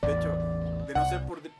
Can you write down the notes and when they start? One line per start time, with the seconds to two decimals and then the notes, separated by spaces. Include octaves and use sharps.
0.03 A1 E2 E3 D5
0.95 C2 F#5